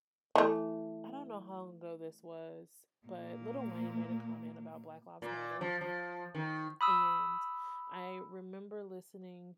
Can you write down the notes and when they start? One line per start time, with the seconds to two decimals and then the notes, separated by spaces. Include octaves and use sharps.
0.35 E3 A3
3.07 A#2 A#3
5.22 A#2
5.61 F3
5.81 F3
6.35 D#3
6.81 B5 D#6 E6